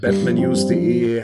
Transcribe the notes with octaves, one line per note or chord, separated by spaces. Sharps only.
G2
F3
C4
G2
F3